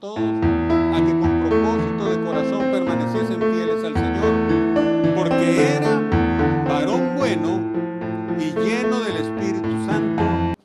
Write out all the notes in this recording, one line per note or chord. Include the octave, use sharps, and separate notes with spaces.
A2
E2
E4
E3
E2
A3
E3
A3
C4
C4
A#2
A3
A3
A3
E2
A3
E3
D4
E3
C4
D3
A3
E2
D3
C4
F3
A2
A2
F3
A2
F3
A3
A3
A2
A2
A2
E3
F2